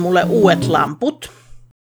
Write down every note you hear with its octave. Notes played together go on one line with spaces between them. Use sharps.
F3 D#4
C#3 F3
B2 G#3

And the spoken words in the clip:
mulle uudet lamput